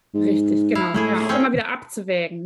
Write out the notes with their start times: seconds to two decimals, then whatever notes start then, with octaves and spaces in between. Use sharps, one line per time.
0.14 G#2
0.75 E4 F5
0.94 A2 A3 E4 G#4
1.29 C4 C#4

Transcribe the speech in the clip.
Richtig, genau. Ja, auch immer wieder abzuwägen.